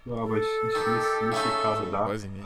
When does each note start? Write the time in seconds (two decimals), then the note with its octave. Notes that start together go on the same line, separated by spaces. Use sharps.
0.23 A4
0.75 D#3 G4
1.32 C#3 A3 D#4 E5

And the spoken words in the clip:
Ja, aber ich, ich lese, lese hier gerade So, da, weiß ich nicht.